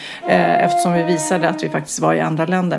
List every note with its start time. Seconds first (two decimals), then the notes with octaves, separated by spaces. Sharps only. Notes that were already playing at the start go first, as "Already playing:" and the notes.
0.22 F4
0.93 D#4